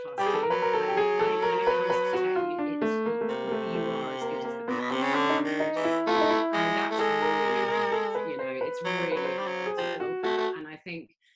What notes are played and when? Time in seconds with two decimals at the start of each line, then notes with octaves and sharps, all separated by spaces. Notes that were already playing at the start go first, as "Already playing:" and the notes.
Already playing: B4
0.18 G3 G4
0.26 G#4
0.33 A4
0.43 A#4
0.50 F#3 B4
0.62 A#4
0.73 A4
0.88 G4
0.97 G#4
1.19 A4
1.43 A#4
1.67 B4
1.90 B4
2.13 F#4
2.35 F4
2.59 D4
2.82 A3
3.06 A#3
3.21 A3
3.29 C3 A#3
3.47 A#3
3.52 A3
3.75 A3
4.21 A#3
4.45 A#3
4.68 A#2 B3
4.80 B2
4.91 C3 C4
5.02 C#3
5.14 D3 C#4
5.30 D#4
5.36 D4
5.45 D#3
5.60 D#4
5.76 E3
5.84 E4
6.07 A3 F4
6.15 E4
6.21 D#4
6.30 E4
6.53 G#3
6.90 A3
6.99 G#3 A4
7.22 A#4
7.45 A#4
7.68 A#4
7.92 A4
8.15 B4
8.39 C5
8.61 B4
8.85 F#3
8.98 C5
9.12 F#3 B4
9.25 C5
9.38 G3
9.46 F#3
9.66 G#4
9.77 F3 G4
10.00 F#4
10.23 A3 F#4
10.38 A3